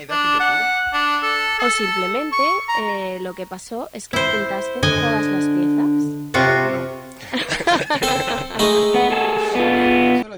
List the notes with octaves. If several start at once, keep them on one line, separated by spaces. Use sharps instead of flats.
D4
F#5
D4
A4
A4
C#6
A#5
E4 C5
D3 D#5 G#5
C3 F4 F#4
C4 A4 C5
G#3 A3 D#4
B3 F#5
G#4 A4
B3 F4